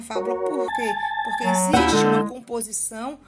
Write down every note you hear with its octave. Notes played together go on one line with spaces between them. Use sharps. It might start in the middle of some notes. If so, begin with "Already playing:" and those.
F#4 A#4 C#5
G#5 A5 A6
F#3
D#2 D4 E4 F#5 E6 G6
D3 G#3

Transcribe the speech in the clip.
fábula. Por quê? Porque existe uma composição